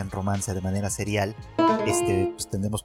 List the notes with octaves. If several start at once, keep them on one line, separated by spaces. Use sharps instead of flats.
E4
A3
G#3
F4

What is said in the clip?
en romance de manera serial, este, pues tendremos